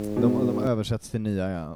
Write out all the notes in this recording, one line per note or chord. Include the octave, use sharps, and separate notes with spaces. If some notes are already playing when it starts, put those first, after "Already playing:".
Already playing: G#2
B2